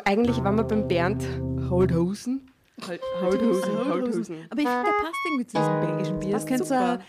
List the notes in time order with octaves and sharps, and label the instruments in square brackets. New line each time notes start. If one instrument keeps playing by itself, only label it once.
[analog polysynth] E2 C3
[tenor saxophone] C5
[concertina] B3
G#4
C#6
[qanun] D#3 G#3 G#4 B4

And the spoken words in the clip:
eigentlich waren wir beim Bernd Holdhosen. Holdhosen, Holdhosen. Aber ich finde, der passt irgendwie zu diesem belgischen Bier. Das könnte so ein